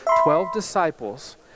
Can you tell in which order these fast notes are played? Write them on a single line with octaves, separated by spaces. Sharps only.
E5 C6 B5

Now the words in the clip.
12 disciples,